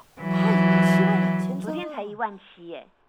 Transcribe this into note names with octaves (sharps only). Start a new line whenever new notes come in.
E3 F#3